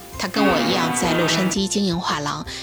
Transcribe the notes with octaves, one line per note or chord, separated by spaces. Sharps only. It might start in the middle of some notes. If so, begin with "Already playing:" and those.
C#3
B2
A#2
B2
E3
D#3
E3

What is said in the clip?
他跟我一样在洛杉矶经营画廊，